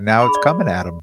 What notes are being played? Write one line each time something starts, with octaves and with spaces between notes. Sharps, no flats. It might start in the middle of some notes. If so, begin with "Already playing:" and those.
B5
G#4
D5